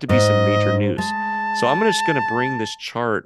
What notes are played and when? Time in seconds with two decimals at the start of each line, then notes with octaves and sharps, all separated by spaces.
0.09 G#2 D#5
0.98 G#3 A5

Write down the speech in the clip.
to be some major news. So I'm just going to bring this chart